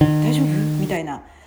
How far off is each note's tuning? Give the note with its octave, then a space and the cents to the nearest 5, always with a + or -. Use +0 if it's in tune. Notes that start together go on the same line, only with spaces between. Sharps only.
D#3 -40